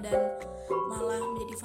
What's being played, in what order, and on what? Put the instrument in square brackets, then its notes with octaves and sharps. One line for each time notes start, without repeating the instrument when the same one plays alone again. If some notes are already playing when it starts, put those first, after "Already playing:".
[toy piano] G4 C5 D5 F5 G5
F#4 G4 B4 B5 C#6
A#4
A#5 B5